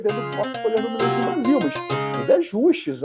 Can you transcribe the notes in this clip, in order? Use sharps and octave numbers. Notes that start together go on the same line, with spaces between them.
C#3 G#3 F4
C#4
C4
A#3
C4
C3 F#3 A#3 F4
F#4
F4
D#4
F4
C#3 F3 G#3 D#4
C#4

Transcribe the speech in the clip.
dentro do poder dominante no Brasil, mas teve ajustes